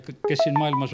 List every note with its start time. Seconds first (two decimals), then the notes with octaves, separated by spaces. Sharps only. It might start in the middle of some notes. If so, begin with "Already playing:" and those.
0.24 G#4
0.39 E5
0.56 A5
0.73 B5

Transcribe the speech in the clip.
kes siin maailmas